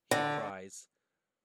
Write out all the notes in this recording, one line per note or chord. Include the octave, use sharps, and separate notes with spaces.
D3